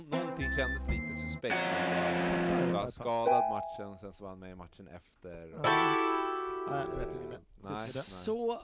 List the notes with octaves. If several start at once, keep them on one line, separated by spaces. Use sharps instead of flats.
E3 C4
C2 A6
D#2 C7
F2 C#5 F#5
B4 E5 G5 G#5
E4 F#4 G4 A4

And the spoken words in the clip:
någonting kändes lite suspekt när han var, Borta var skadad matchen, sen så var han med i matchen efter. Och, Ja. Nej, jag vet Eh, inget mer. nej. Så